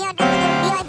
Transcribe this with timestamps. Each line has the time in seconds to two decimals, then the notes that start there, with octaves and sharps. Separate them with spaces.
0.20 D2 F#3 B3 C4 G4 C5 F5 C6